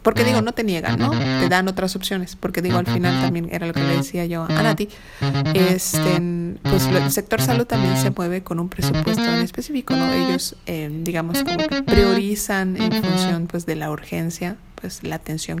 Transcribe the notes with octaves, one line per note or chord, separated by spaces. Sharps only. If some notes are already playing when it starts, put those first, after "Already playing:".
A2
A#2
A#2
A#2
C#3
C3
A#2
A#2
C3
C#3
D#3
C#3
C#3
D#3
F3
D#3
C#3
C3
C#3
C3
C3
C3
C#3
D#3
A3
A#3
C4
C#4
F4
D#4
C#4
A#3
A3
A3
F#3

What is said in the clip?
Porque digo, no te niegan, ¿no? Te dan otras opciones. Porque digo, al final también era lo que le decía yo a Nati este, pues el sector salud también se mueve con un presupuesto en específico, ¿no? Ellos, eh, digamos, como que priorizan en función, pues, de la urgencia, pues, la atención